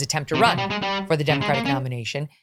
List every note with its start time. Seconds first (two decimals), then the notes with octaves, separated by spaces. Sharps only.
0.34 C3
0.46 F3
0.58 G3
0.70 G#3
0.82 G3
1.30 C#3
1.41 G#3
1.54 A#3
1.65 C#4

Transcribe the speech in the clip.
attempt to run for the Democratic nomination.